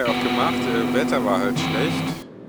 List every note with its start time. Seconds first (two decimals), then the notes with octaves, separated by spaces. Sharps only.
0.08 B3 C4 F4 G4 B4 F#5
1.56 D#3 E3 C4 E4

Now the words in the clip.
ja auch gemacht. Äh, Wetter war halt schlecht.